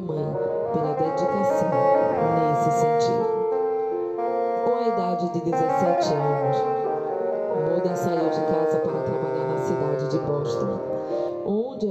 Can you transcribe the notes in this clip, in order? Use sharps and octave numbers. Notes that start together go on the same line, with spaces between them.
C#3
D#3
F#3
G#3
A#3
C4
C4
C#4
C#4
D#4
C#4
D#4
C4
A#3
C4
A#3
C4
C#4
F4
F4
D#4
C#4
C4
C4
D#3
F#3
G#3
F#3
F#3
F3
F3
D#3
C3
C3
A#2
A#2
C3
D#3